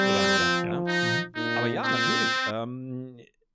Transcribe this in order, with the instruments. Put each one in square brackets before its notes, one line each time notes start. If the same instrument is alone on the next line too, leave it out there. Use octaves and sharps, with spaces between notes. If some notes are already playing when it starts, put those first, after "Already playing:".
Already playing: [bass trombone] G3 [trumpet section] C4
[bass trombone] F3
[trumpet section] D#4
[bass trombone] A#2 [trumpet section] D#4
[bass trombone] A#2 [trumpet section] C4